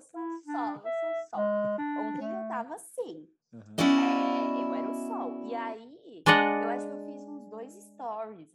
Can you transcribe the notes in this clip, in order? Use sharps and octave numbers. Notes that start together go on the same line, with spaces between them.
E4
D4
E5
G#3
D4
A3
B3 C#4 E4 F#4 D5 D#5
G#3 D4 D5 D#5 F#5